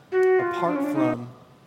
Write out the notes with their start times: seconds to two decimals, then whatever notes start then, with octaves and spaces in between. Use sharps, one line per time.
0.12 F#4
0.39 F4
0.67 D4
0.76 C#4
0.84 D4
0.94 D#4